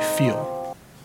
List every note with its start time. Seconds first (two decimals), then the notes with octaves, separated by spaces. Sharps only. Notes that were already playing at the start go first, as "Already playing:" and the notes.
Already playing: C3 D#3 G#3 D#4
0.24 F3 C4 G4